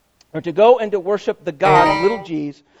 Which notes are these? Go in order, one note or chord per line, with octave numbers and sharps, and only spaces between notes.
D#3
D#4
G3